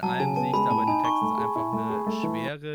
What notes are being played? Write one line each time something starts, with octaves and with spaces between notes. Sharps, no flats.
F#3 A5
C#3 G#5
B3 A5
G#3 B5
A2 A5
D#4 G#5
D#4 C#6
A3
G#4
E4
A3
G#4
A3
E3